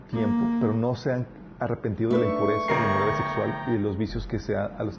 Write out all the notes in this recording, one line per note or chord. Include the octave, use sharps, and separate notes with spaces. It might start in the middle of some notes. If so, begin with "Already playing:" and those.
A#3
A3 D4 D#4 B4 E5 C#6
G1 A#4 G5 A#5 C7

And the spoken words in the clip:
tiempo, pero no se han arrepentido de la impureza, la inmoralidad sexual y de los vicios que sea, a los